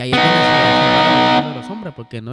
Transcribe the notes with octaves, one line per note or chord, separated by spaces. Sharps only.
B3 D#4